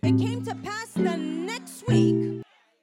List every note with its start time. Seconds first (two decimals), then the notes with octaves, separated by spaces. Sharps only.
0.03 A2 G3 C4 F#4
0.96 F#3 A3 C4 F#4
1.88 B2 A3 E4 G4